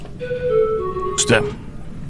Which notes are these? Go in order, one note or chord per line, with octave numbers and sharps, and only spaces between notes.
B4
B4
A4
F#4
F#4
G#4